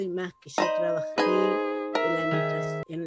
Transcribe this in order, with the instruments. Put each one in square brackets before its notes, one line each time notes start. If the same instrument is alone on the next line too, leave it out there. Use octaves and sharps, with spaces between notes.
[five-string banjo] D#4 C5 B5 [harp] D#5
[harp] D#4 C5 [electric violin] G#4 [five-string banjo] B4 G#5
[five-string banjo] A#4 [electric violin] E5
[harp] D#3 G#4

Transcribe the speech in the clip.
y más que yo trabajé en la en